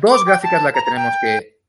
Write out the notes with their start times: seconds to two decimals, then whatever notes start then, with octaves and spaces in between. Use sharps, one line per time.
0.12 D6
0.27 G5
0.43 A5
0.74 A#5
0.85 A#5
0.96 G5